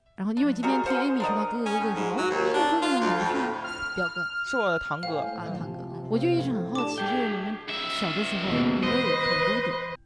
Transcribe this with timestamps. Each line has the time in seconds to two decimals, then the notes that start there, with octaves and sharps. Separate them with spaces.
0.37 D4
0.63 G3 F#4 G#4 A#4
0.86 C5 F#5 G#5 C6
1.20 D4 A#4 D#5
1.66 C#4
1.80 A2
1.96 G#2
2.18 F#3
2.30 D#2
2.54 D4
2.82 F4
3.01 D2
3.18 F2
3.34 A2
3.64 F6
5.03 A2 C5 F5 G5 G#5
5.59 C3 F3
6.13 C4 F5
6.37 A2 F3 A3
6.75 D4 G4 A4 A5 D6
6.98 A3 G#4 G5
7.68 C#2 E5
8.43 D#2 G#2 B2
8.83 E3 B4 C5 D#5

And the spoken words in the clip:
然后因为今天听 Amy 说她哥哥哥哥什么，我说你也有哥哥吗？他啊不是呀，表哥是我的堂哥啊，嗯堂哥，嗯，我就一直很好奇，就是你们小的时候有没有很孤独，